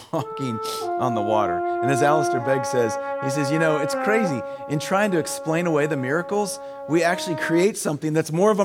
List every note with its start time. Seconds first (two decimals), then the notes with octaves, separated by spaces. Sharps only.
0.19 A4
0.82 F4
2.06 F4
2.37 C#4
3.93 C4
4.24 C#4
4.55 C#4
7.04 D#4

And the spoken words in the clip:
walking on the water. And as Alistair Begg says, he says, You know, it's crazy. In trying to explain away the miracles, we actually create something that's more of a